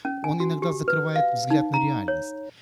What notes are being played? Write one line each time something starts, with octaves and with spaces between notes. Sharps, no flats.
C#4
G#5
F#4
G4
B4
F5
D#4
A#5
C#5